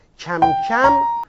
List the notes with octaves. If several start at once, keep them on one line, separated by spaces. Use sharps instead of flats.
G5
A#5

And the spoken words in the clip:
کم کم